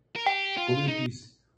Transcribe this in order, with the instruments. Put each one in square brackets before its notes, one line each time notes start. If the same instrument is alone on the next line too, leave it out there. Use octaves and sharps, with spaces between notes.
[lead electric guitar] A#4
[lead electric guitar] G4 [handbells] G5
[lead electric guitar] F4
D#4